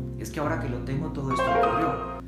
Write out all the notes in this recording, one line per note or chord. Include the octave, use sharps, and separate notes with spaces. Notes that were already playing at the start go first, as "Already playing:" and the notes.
C#6
C5
F5
A#4
D#6